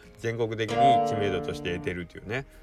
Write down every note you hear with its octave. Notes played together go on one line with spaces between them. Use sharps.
D3 A#3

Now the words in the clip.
全国的に知名度として得てるっていうね。